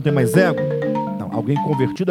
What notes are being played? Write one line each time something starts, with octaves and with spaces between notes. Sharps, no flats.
F3 A4
A4
A#3 D4 A#4
C5
D3 C5
A#4
A3 D4 C5
A#5
G3
D4
G3 A5
A#5
D4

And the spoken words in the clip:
tem mais ego? Não, alguém convertido